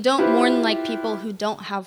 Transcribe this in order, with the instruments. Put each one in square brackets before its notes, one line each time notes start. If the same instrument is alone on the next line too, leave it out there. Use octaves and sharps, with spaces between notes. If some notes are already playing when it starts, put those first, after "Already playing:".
[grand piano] E4 F4 G4 B4 C5